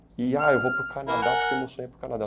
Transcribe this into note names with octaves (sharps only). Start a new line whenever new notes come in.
F6
E3 A#3 E4
A#4 F#5 G#5